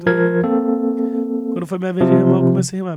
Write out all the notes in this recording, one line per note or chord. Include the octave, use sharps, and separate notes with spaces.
F3 A#4 G#6
A#3 C4 A4
C3 F3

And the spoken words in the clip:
bagulho, né? Quando foi minha vez de rimar, eu comecei a rimar.